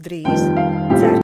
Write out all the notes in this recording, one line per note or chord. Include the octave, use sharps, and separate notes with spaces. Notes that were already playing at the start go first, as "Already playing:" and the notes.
F1 F2 D#3 G3 G5
F5
A#1 A2 G3 C4 G4
A4